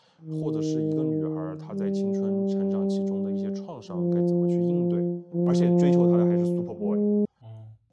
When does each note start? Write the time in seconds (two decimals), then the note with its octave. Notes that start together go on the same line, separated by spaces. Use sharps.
0.21 D#3
1.68 G3
3.88 F3
5.34 F3
6.80 G#3